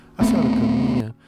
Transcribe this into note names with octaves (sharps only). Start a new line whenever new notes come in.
D#1 A3 B3 C4